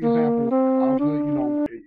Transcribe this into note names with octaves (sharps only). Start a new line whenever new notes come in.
A#3
C4
D4